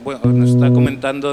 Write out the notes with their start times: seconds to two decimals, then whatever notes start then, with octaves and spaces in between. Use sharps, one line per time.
0.24 B2